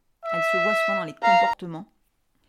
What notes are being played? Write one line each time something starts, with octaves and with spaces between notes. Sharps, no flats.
E5
F5 A#5